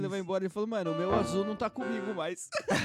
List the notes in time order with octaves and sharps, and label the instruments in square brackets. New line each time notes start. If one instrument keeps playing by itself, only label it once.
[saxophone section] D4 D5
[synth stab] E2 A#2
[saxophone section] C3 C4 F#4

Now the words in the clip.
levar embora? Ele falou, mano, o meu azul não tá comigo mais.